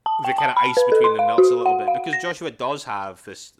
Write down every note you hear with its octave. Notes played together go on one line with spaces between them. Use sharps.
A5
G5
A5
B5
B4
A4
C6
F5
F#4
F#5
F5
A#6